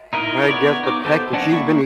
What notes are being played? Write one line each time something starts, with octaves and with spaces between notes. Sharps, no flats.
D#4 E4 A#4 D#5
B3 C#5 D5
D#4 D6
B3 G4 A4 C5
C#4 D4 D5 D#5 F#5
A#3 E4 C#6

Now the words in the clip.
I guess the pack that she's been